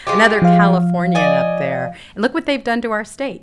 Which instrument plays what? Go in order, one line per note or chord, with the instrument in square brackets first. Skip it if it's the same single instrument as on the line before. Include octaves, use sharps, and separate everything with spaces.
[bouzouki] G#3 F4 G4
[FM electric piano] F3 F5
[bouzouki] D5 D#5 G#5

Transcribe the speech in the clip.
Another Californian up there. And look what they've done to our state.